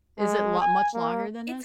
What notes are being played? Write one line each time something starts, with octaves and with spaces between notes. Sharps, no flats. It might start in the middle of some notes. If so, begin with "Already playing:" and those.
G#3
G#5
A#3